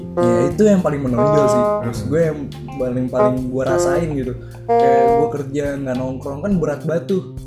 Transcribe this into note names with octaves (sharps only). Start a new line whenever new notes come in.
F3
G#3
G#3
F3
A#3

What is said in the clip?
Ya itu yang paling menonjol sih. Terus Hmm. gue yang paling paling gue rasain gitu. Kayak gue kerja nggak nongkrong kan berat batu.